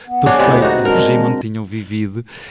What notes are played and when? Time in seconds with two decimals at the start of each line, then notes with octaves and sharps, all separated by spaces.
0.07 B3
0.26 C#3 C#4 D4
0.39 D2 A2 C3 G#3 B3 D5
0.62 D#4 F#4
0.85 G#3 D4 A#4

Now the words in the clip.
perfeito do regime onde tinham vivido.